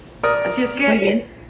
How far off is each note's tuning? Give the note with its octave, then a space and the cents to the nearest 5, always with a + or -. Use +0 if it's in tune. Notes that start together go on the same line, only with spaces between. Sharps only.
A#4 +10 D5 -5 D#6 +0